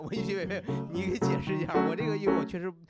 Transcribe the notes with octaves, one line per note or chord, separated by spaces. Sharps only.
C#3 F#3 A3
F#2
C#3 F#3 A3
F#2
C#3 F#3 A3
D#3
F#3 A3 C#4 F#4
D#3
F#3 A3 C#4 F#4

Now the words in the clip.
我预期违背，你给解释一下。我这个因为我确实